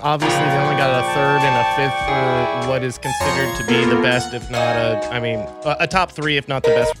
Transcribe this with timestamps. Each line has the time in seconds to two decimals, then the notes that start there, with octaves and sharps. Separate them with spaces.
0.22 A#2 C#3 F3 G4 D5 G5 C#6
1.08 A5
2.08 E4 G#4
3.02 G#5 A5 D#7
3.20 F2 F3 C#5 A#5 C6 C#6
3.40 G#6
3.68 A#3 B3 F4 A4 A#4
4.11 F#5
4.53 D#4 F#4 G#5
6.64 D#4 A#4 A#5 B5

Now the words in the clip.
Obviously, they only got a third and a fifth for what is considered to be the best, if not a, I mean, a, a top three, if not the best